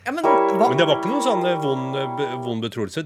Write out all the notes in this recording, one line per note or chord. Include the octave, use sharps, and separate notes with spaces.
G3 E4 A#4 C#5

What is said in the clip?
Ja, men hva Men det var ikke noen sånn eh, vond, eh, vond betroelse.